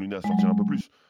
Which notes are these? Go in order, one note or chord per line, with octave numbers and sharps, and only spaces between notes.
G#3
F#3
G#3